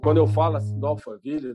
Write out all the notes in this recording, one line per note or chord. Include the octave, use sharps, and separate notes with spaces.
G#2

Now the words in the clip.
quando eu falo assim do Alphaville,